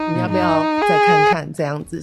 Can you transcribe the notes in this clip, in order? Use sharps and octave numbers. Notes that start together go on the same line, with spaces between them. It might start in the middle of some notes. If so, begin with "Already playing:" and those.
Already playing: D#4
D#4
G#4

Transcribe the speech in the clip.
你要。要不要再看看这样子？